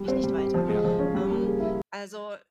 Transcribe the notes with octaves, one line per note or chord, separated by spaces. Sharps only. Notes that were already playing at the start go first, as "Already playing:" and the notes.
Already playing: G3
C4
G3
G4
F3
G#3
F3
C#4
G3
A#3
G#4
E4